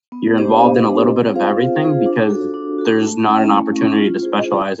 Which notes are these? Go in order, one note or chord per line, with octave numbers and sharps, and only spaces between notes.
B3
D4 G4 C5 D#5
B3
D4 G4 C5 D#5
C4
F4 G#4 C5 F5
C4
F4 G#4 C5 F5
D4
F#4 A4
D4
F#4 A4
A3
C#4 E4
A3
C#4 E4
F4
G#4 C5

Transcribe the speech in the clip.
you're involved in a little bit of everything because there's not an opportunity to specialize